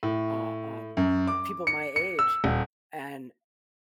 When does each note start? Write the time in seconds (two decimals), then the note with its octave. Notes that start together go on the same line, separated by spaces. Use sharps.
0.03 A2
0.97 F#2
1.27 D6
1.67 C#7
1.96 C#7
2.19 E6
2.44 D#1